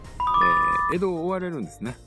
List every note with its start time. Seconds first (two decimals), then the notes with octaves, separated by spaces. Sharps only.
0.20 B5
0.27 D#6
0.34 D6
0.41 A6